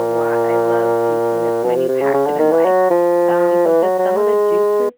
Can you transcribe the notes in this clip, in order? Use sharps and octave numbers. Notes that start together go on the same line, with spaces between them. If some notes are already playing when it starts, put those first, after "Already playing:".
Already playing: A#2
B2
C3
C3
C#3
C#3
D3
D#3
E3
F#3
F3
E3
F#3
F#3
G#3